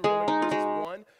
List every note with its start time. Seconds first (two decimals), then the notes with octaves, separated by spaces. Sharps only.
0.04 G#3 G#4
0.28 D#4
0.42 F4
0.51 G#3 F#4